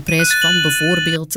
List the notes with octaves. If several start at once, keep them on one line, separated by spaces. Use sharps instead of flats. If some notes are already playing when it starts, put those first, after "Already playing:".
D#7
F#6
A6
F#7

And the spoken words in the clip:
prijs van bijvoorbeeld